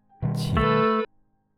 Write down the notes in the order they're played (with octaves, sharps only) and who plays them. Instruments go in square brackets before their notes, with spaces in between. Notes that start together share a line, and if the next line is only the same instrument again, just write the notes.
[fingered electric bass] B2 D#3 G3
[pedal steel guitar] A3 [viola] A4 B4